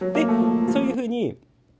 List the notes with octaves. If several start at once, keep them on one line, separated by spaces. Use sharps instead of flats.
F#3
A#3
A3
F3
F3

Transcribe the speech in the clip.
でそういうふうに